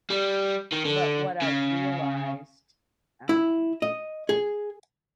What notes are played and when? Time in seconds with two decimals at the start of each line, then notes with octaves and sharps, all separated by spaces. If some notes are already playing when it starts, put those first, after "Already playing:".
0.10 G3
0.72 D#3
0.85 D3
1.42 C#3
3.29 E4
3.82 D#5
4.29 G#4